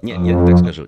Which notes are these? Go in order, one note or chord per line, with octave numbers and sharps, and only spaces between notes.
F2